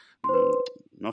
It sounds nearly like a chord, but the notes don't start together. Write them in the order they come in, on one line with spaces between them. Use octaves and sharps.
C6 C5 B4